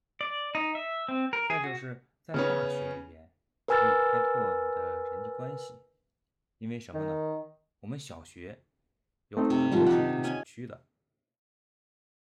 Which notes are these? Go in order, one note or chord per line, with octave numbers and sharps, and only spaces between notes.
D5
D#4
E5
C4
A#4
G#4
F#4
C#3 B3 C#4
A#4 B4 G#5 E6 F6 A6
D#3
A3 C4 D#4
C3
G#2 D#3 F3 G3 A5
D#4 G4 F#5
C#4 G#5